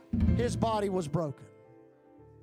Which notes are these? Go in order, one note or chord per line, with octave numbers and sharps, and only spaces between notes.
G#2
F2
A#2